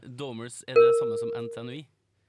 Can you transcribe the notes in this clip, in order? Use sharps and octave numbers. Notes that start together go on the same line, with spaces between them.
A#4